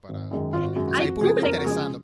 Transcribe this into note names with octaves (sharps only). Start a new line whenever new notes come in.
G#1
F#2 D#3 G#3
G#1 F4
F#4
F#2 D#3 G#3
F#4
F2 F#4
C#3 F3 G#3 G#4
F2 A#4
F#4
C#3 F3 G#3 G#4